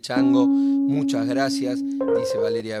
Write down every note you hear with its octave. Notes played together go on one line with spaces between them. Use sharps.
C#4
C5
A#4
C5
C5
A#4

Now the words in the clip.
Chango, muchas gracias, dice Valeria